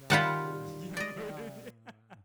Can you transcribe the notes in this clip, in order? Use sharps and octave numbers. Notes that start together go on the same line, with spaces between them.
D#3 G3 F4 F#5 A5 B5
D5 D#5